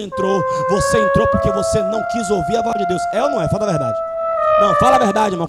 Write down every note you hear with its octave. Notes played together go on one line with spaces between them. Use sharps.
C5
C#5
E5
F5
E5
D#5
D5